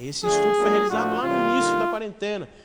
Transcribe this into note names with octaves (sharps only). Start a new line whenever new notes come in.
D3 F3 A3 D4 G#4
F#3 A#3 D4 F4
A2 F3 A3 D4 F4 F#4
C3 E3 G3 A#3 F4
D3 G3 A#3 D#4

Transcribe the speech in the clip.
Esse estudo foi realizado lá no início da quarentena,